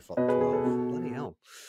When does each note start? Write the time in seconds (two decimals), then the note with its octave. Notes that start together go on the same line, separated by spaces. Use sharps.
0.17 B2 B4 D#5
0.28 G#4 B4
0.41 G#4
0.53 A4
0.65 B2